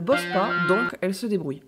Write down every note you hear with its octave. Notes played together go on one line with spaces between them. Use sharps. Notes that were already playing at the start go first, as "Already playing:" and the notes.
F3 F5
F#5
F6